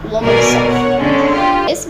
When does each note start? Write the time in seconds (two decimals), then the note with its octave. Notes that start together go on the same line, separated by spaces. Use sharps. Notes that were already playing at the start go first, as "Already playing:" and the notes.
0.24 B2 A#4 D5 G#5
0.67 C#5 F#5
0.98 D3 G#3 C#4 A4
1.32 F4 G4 F5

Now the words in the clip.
Lomonosov. Esse